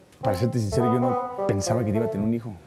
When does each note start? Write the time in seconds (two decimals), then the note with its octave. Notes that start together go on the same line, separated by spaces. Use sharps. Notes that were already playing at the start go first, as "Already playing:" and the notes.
0.23 C4
0.72 A3
0.80 B3
1.02 C4
1.09 B3
1.38 G3
1.66 F3
1.95 A3